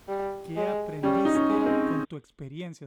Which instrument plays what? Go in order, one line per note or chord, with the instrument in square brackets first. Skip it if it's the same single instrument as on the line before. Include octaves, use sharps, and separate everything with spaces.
[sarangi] G3
G#3
[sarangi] G3 [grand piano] C#4
[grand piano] D#4
C#4
[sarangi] G#3
[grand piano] C4